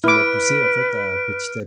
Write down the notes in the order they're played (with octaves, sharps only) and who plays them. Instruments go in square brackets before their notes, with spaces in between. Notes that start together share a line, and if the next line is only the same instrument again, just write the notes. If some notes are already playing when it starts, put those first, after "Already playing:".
[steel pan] E4 D6 [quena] B4 [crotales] F6 D7